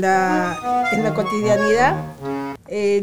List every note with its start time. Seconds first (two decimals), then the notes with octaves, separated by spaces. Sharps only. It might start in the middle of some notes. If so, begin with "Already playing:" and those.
0.10 C4
0.27 D#4
0.44 D#6
0.62 B3
0.83 F5
0.96 D#3
1.13 F#3
1.25 C#6
1.40 B2
1.56 C#5
1.70 D#2
2.19 C#3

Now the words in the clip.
la, en la cotidianidad eh,